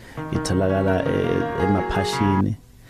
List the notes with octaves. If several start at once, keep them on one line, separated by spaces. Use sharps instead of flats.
D#3
D#3
D#3
C#4
A#4
D#3
A#3
A#3
G#4
F#3
G#4
C#3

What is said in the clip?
itholakala emaphashini